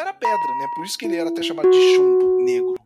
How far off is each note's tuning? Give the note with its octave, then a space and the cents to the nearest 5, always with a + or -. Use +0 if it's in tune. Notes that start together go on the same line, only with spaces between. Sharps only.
A#5 +40
E4 +30
F#4 +0